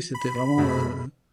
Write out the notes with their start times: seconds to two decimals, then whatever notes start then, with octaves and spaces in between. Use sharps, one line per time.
0.14 B5
0.58 F#2 B2 G#3 A3